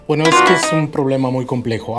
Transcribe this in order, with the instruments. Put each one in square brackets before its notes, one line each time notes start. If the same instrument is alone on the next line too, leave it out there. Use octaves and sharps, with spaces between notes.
[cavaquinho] E4
[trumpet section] A#3 D4 F#4 B4 [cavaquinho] F4
[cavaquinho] E4
D#4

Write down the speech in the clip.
Bueno, es que es un problema muy complejo.